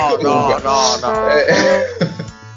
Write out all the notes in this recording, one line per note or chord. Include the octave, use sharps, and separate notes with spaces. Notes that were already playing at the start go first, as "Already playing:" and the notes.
A3
A3
A3
G3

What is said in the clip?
No, Comunque, no, no, no. Eh.